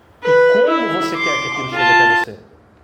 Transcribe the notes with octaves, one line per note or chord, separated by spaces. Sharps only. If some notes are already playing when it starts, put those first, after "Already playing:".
B4
E4
C6 D6
F4 A5